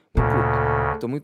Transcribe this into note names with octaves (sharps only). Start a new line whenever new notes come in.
D2 A#2 C#3 A4